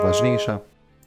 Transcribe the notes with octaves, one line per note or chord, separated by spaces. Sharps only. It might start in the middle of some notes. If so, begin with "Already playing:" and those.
Already playing: G#3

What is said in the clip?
ważniejsza.